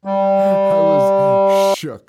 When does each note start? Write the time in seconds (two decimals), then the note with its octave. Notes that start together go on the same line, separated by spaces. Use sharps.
0.05 G3